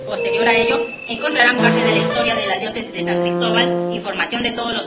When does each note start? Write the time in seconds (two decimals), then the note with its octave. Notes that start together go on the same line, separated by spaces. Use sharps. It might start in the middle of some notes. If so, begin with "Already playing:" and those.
0.17 A#4 E7
1.21 B4
1.58 E3 A3
2.10 D5
2.97 F3